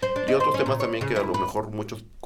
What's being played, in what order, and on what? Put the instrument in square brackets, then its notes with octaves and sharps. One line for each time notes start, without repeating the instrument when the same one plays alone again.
[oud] C5
D4
D#4
C5
C#4
A#2
C#5
C#3
E4
B4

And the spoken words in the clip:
Y otros temas también que a lo mejor muchos